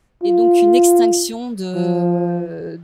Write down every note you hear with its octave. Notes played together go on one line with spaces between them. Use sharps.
F4
F3